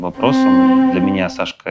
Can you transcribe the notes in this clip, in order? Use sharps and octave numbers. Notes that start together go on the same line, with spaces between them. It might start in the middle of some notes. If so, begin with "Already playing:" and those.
C4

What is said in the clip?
вопросом. Для меня Сашка